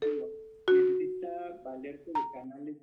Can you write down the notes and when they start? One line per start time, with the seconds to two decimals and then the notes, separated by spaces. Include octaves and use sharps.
0.02 A4
0.68 F#4
2.15 A#5